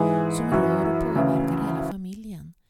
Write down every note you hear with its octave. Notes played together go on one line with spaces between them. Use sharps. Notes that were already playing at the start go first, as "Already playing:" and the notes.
Already playing: G#2 E3 G#4
F#2 E3 F#4
E4
D2 C#3 E3 E4